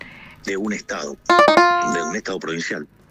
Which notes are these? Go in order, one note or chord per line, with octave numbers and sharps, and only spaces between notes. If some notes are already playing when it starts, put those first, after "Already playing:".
F4
D5
D#4
F4